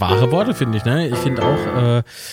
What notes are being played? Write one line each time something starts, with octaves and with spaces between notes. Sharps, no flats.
F#4 A#4
A#1
F2 B2
G#1 F2 A4 G7